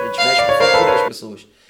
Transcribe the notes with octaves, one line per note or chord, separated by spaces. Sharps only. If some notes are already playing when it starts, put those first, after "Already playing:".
Already playing: B4 C#5
F5
D5
C#5
A#4 C5 F5
A4 B4
B4 C#5